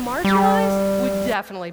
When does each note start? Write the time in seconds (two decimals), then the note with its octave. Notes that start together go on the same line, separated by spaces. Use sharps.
0.24 G3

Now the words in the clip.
marginalized would definitely